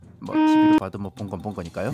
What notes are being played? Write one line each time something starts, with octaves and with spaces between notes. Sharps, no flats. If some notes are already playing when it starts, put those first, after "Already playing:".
D#4